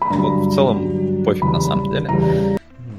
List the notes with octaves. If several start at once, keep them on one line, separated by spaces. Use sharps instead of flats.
B5
G2 D3 F#3 A#5
G2 D3 F#3
E2 C#3 G3 B5
E2 C#3 G3 A#5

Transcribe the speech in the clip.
вот в целом пофиг на самом деле.